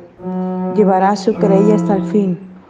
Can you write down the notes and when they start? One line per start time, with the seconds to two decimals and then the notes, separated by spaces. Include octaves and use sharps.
0.20 F#3
1.34 F3 E4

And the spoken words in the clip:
Llevará su querella hasta el fin.